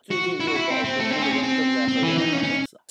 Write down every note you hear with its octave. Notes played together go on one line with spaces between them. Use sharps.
F#4
E4
F#4
E4
C4
C4
A3
C4
C#4
C4
C4
C4
E3
D#4
C#4
C#4